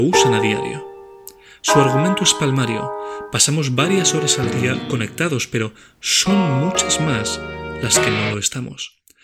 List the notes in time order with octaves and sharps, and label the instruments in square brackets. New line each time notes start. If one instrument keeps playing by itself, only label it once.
[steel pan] G4 A#4 A5
[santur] G#3 D#4 B4 G5
[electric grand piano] A#2 D3 [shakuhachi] F#4 [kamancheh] A4 B4
[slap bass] G2 B2 F#3 [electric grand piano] A#3 D#4
[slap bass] B2 D#3
[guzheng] F#3 A#3
[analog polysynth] D#2 A#4 A#5 [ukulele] G#4 F5
[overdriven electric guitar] D#3 A4 [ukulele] F#4 B4 D#5